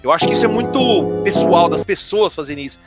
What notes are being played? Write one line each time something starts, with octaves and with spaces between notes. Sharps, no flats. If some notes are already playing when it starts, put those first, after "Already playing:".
G#2 F3 G#3 B3 D4 F#5
G#2 F3 G#3 B3 D4
G#2 F3 G#3 B3 D4 E5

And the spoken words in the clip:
Eu acho que isso é muito pessoal das pessoas fazerem isso.